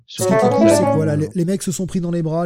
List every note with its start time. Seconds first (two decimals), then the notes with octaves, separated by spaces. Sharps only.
0.21 F#3
0.31 A3
0.42 B3
0.51 C#4
0.61 E4
0.71 D4
0.82 C#4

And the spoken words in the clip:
Ce qui était cool, c'est que voilà, les, mecs se sont pris dans les bras,